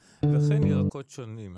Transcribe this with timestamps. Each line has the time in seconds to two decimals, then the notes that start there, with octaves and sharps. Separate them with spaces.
0.23 D3
0.62 G2